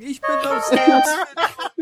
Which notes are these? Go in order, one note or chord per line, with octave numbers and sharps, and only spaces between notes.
C#5 D#5
A4 A#4
D#5
G5